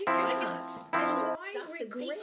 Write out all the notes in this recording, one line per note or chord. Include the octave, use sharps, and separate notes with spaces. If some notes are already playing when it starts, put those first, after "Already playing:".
F3 C4 E4
F3 C4 E4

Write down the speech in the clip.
You can't. it's done And and, why it's regret?